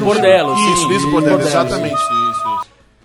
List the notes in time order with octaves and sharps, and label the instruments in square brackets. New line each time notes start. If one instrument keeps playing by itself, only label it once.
[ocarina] F#5
C6
D5
E5
D#6
B5